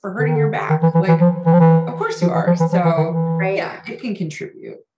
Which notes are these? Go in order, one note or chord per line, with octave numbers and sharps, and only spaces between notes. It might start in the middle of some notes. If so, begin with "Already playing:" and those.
D3
D#3
D3
D#3
E3
E3
E3
F3
E3
F3
E3
F3
E3
F3
E3
F3
E3
D#3
E3